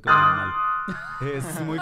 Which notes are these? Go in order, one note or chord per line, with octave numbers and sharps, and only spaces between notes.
C6 D6 D#6 F6 F#6 A6